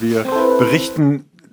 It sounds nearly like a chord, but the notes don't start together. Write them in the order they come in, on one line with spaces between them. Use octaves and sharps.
C4 C5 A4 E4 B4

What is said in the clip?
Wir berichten